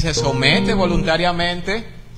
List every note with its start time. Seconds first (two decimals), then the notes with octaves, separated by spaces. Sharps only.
0.16 B2 A#4
0.53 G3